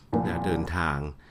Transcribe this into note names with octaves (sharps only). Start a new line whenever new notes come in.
C2 A#2 F3